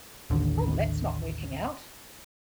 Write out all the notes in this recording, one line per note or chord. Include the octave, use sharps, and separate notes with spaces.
A1 D#2 D3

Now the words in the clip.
that's not working out.